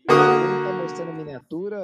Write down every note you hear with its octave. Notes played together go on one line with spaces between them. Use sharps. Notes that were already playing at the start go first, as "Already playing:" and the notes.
D3 A#3 F#4 D#6